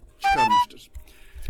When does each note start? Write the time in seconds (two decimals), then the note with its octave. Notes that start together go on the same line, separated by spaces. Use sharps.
0.24 G5
0.37 A5
0.49 B5